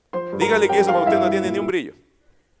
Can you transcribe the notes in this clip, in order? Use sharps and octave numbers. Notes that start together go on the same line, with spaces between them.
F3 C5 C6
G2
A#4 A#5
G#3
C#4 G4 G5
F3 F4 F5
G2 E4 E5
G3
A#2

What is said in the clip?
Dígale que eso para usted no tiene ni un brillo.